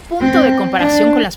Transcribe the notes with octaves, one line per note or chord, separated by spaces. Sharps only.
C4
D4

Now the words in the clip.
punto de comparación con las